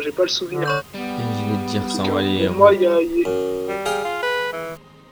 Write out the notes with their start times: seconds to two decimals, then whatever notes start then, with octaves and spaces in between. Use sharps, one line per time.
0.50 D3
0.66 C#5 C#6 G6
0.94 G3 B3
3.25 F#2
3.68 G3
3.86 G#4 F5 G5
4.04 F4
4.23 B4
4.53 E3